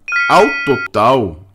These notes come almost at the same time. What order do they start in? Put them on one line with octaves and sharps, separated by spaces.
D#7 F6 B6 C#7